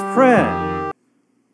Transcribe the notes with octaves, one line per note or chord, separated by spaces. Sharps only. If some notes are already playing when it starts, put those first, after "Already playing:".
Already playing: G3 G4
D#3
F2
D#3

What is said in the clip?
prayer.